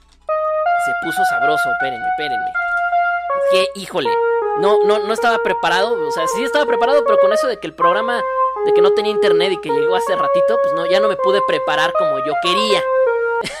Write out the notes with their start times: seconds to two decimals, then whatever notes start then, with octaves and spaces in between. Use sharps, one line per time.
0.29 D#5
0.66 F5
1.03 F#5
1.17 F#5
1.29 F5
1.41 F5
1.80 F#5
2.54 F5
2.92 F5
3.30 C#5
4.05 A#4
4.42 G#4
5.18 A#4
6.18 C5
6.31 A#4
6.68 A#4
7.06 C#5
7.18 C#5
7.31 D#5
7.81 C5
8.56 G#4
9.69 A#4
10.07 C#5
11.19 C5
11.95 D#5
12.32 F5
12.44 C#5
12.57 C5
12.70 C5
13.07 A#4